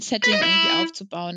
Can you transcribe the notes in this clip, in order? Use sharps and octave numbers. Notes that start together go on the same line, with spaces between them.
B4
D#5
E4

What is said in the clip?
Setting irgendwie aufzubauen,